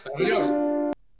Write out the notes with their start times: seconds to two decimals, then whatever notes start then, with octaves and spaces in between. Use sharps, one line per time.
0.20 G4
0.24 F4
0.39 D4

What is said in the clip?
Para mellor.